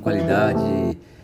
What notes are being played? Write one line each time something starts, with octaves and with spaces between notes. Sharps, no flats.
E3
C3
A3